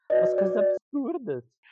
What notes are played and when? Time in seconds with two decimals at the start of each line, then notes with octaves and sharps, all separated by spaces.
0.10 F#4 B4 D5 D#5
0.38 D5